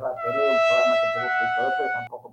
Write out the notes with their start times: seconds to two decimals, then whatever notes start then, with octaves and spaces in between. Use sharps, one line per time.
0.19 E5
1.17 F#5